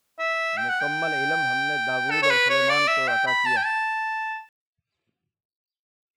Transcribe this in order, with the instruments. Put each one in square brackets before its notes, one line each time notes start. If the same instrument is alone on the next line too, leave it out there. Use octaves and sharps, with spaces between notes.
[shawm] E5
G5
F#5
G5
A4
C#5
B4
C#5
D5
E5
G5
B5
A5
G5
A5